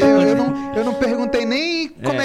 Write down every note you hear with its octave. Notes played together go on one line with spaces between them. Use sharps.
C#4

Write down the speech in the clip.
Eu, eu não, eu não perguntei nem como é.